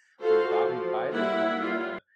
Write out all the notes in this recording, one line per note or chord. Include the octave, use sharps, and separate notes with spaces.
F4 F#4 A4 C5 F5
F3
G3 A#3 E4 E5 F#5
G3 F4